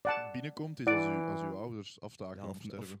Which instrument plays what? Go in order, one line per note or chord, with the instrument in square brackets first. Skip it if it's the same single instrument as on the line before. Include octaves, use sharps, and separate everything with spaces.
[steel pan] D5 F#5 A5
[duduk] E3 [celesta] E4 D7 [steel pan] D5 F#5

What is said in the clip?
binnenkomt, is als, u, als uw ouders aftaken Ja, of, of, sterven.